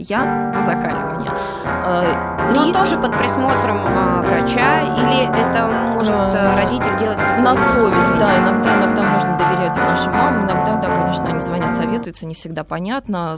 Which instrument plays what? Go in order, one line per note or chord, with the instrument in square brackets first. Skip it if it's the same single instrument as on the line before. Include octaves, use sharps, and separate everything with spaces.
[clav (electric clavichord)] D3 G3 A#3
D3 G3 A#3
C#2 C#3 E3 G3
C#2 C#3 E3 G3
E2 C#3 F3 G#3
E2 C#3 F3 G#3
D#2 C#3 F3
D#2 C#3 F3
G2 E3 G#3
G2 E3 G#3
C2 A#2 G3
C2 A#2 G3
D#2 D3 F#3 A3
D#2 D3 F#3 A3
F2 C3 F3 G#3 B3
F2 C3 F3 G#3 B3
E2 B2 G#3
E2 B2 G#3
G2 D#3 G#3 C4 F4
G2 D#3 G#3 C4 F4
C2 A#2 F3 A3 C#4
C2 A#2 F3 A3 C#4
G#2 D#3 F#3 A#3 D4
G#2 D#3 F#3 A#3 D4
D3 F3 A3 D4
D3 F3 A3 D4
F2 C#3 F#3 B3 D4
F2 C#3 F#3 B3 D4
F2 D3 F#3 A3
F2 D3 F#3 A3
C2 A#2 F3 A#3
C2 A#2 F3 A#3